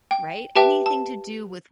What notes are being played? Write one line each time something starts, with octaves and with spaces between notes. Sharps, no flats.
G5
G4 B4 E5 G5 A5
A5